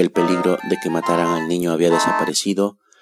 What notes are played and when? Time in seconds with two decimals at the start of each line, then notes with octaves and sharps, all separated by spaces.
0.15 F#3 B3 D#4 D5 E5
0.29 D#5 F5
0.45 F5 G5
0.59 G5 A5
0.73 G5 A5
0.88 G#5 A#5
1.02 F4 A#5 C6
1.05 A3 C4
1.13 A#5 C6
1.24 A#5 C6
1.35 A5 B5
1.90 A3 C4 D#4 A5 B5